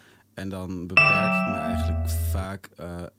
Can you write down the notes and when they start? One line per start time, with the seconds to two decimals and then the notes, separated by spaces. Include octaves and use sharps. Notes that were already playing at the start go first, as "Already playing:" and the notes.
0.97 D3 E5 G5 D6 E7
1.15 F#3
1.47 A#3
1.73 E2